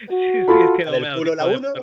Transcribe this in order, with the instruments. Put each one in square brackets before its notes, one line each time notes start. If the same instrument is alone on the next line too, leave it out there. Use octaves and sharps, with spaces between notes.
[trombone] F#4
[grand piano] F4 A4 B5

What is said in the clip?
Sí, sí, es que ¿La no del culo, la tiempo de uno?